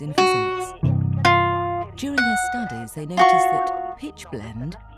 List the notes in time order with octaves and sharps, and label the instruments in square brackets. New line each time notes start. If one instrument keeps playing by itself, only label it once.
[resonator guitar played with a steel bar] F#4
[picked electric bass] G2 C3 E3
[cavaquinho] F4
F#5
F4 F#4 C#6